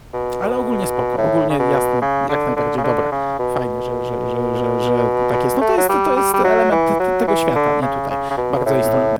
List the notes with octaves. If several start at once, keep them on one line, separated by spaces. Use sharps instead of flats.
B2
A2
C#3
B2
C#3
D3
D3
C#3
D3
C#3
B2
B2
A3
F#3
G3
G3
G3
F#3
E3
F#3
E3
D3
C#3
C#3
C#3
B2
B2
A2